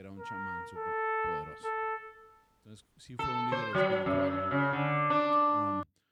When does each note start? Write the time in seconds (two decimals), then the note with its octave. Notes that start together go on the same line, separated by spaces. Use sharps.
0.19 A#4
0.77 A4
1.64 A4
3.19 A4
3.52 C5
3.75 F#3
4.06 F#2
4.51 C#3
4.73 D3
5.10 D4